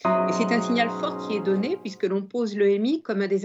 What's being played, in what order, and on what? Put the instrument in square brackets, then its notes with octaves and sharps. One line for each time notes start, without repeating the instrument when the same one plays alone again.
[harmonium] G#2 B2 C#4 [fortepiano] F#3 [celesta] E5 [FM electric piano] A#5 C6 D#6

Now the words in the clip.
et c'est un signal fort qui est donné puisque l'on pose l'EMI comme un des